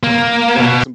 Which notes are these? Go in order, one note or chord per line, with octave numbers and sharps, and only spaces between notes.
A#3
B2